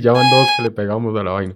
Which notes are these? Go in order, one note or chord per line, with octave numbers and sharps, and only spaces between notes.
G#5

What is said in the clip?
ya van dos que le pegamos a la vaina.